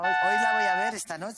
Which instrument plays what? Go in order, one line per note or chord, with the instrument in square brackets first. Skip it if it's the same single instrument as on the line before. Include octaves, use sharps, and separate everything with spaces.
[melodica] F#5 A5